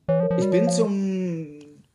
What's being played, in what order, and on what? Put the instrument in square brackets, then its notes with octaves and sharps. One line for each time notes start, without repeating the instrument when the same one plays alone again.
[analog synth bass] E3 [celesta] C#5
[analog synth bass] F3
[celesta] A#4
[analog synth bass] F3
[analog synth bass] G3 [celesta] F#4
[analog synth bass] F3 [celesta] C#5
[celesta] F5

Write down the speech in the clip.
Ich bin zum